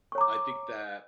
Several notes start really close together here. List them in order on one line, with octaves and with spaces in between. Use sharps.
C#6 C#5 A#5 D6